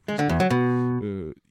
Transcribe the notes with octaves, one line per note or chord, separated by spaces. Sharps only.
G#3
D3
E2
F#3
B2